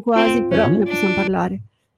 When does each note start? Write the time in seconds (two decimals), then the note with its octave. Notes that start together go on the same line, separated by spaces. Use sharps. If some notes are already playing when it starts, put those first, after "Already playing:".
0.16 C4 F4
0.52 C#4
0.87 D4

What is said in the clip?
quasi, però Mhm. ne possiamo parlare.